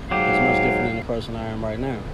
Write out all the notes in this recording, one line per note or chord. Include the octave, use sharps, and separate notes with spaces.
G#2 F#3 G4 F5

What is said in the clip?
is much different than the person I am right now.